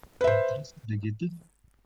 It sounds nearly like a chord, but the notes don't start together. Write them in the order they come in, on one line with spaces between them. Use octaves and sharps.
B4 E5 C5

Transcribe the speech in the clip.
Terus udah gitu,